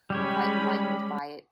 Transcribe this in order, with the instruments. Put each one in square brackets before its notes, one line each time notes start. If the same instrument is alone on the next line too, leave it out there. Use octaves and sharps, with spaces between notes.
[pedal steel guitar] G3 G4 C#5 [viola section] G#3 C#4 B5